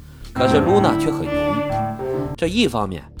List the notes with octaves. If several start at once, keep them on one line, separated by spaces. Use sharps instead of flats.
A2 C4
G2
A2
D3 E4
D4
A2
C3
D3